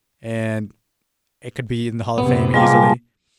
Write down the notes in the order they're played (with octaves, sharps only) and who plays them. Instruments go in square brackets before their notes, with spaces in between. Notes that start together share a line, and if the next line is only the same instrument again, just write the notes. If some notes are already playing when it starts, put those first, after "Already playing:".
[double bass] F#2 C3 [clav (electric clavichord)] B3
[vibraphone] G3 F4 A5 [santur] G#3 A#3 G4